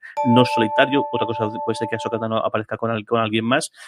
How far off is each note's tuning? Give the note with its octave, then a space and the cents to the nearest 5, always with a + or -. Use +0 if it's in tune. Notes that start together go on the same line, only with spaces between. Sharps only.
D5 +0 A5 -5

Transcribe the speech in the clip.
no solitario, otra cosa puede ser que a Sokatano aparezca con, con alguien más,